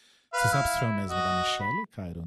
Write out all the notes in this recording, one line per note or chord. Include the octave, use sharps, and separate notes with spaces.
B4 F5
E4
F#4 D#5
B5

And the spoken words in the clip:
Você sabe se foi o mesmo da Michelle, Cairo?